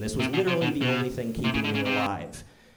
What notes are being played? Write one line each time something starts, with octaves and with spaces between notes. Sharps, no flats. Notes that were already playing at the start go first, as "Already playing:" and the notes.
C3
B2
C3
B2
B2
C3
C#3
D3
C#3
C3